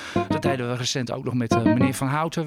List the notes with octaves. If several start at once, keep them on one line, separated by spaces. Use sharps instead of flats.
F4
D#4
F4
F4
D#4
C#4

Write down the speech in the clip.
Dat deden we recent ook nog met meneer Van Houten.